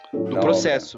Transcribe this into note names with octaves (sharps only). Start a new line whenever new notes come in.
A2 F#3 C#4 A4 C#5
E4